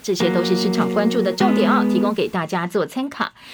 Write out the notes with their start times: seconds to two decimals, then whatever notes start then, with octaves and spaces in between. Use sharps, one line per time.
0.20 F#3 A#3
1.40 G#3 B3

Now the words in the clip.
这些都是市场关注的重点哦，提供给大家做参考。